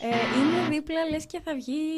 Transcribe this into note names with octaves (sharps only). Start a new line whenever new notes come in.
B2 A3